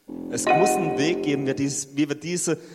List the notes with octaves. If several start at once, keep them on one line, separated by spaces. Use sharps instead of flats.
F1
F4 G4 D#5 F#5 D#7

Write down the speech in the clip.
Es muss einen Weg geben, wie, dies, wie wir diese